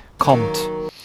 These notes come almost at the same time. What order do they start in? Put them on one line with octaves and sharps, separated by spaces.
A#3 F#3 D#3